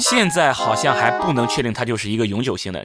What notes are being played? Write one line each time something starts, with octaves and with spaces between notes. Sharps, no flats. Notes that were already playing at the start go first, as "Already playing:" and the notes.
B4 C5 D5 E5
G#5
G#3 C4 F4 F5
G#3 F#4 F#5
D#4 E4 G4 G#4
D#4 G4 G#4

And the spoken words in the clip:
现在好像还不能确定它就是一个永久性的。